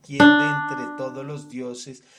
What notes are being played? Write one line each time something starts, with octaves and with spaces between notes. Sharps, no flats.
D4